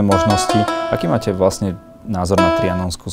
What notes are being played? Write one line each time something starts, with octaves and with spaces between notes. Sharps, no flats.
E4
F#4
F4
E4
E4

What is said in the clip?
možnosti. Aký máte vlastne názor na Trianonskú